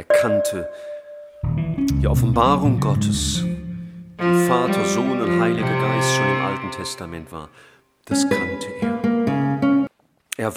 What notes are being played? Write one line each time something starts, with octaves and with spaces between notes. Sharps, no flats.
D5
D#1
E3
C#4
C#2
B2
B3
F#3
A#2
C#3
G#2
D2
F3
F3
G3
F3
C3
C#4
B4
A#3
A#3
C#3
C#4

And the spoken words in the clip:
er kannte die Offenbarung Gottes, die Vater, Sohn und Heiliger Geist schon im Alten Testament war. Das kannte er. Er